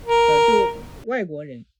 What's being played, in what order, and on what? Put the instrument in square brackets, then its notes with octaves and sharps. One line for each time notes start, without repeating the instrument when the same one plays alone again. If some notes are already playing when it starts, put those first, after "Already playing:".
[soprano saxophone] A#4